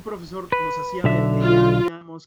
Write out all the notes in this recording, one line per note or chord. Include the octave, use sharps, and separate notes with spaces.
B4
B1 D3 E5
F4